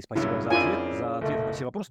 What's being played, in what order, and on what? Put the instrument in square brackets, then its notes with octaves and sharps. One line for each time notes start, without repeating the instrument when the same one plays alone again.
[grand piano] C2 G2 F#3 [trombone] C#3 [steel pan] E4
[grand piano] F2 D4 A#4 [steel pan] E4 F4 G#5
[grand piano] F#1 B1 [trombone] A3